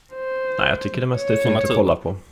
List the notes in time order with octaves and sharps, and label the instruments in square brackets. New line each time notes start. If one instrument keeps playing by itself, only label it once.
[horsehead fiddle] C5
C#5